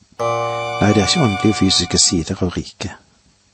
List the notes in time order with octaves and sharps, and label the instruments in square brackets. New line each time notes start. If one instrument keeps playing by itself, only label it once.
[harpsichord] A#2 [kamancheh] F#5 D6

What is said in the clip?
Nei, det er ikke åndelige og fysiske sider av riket.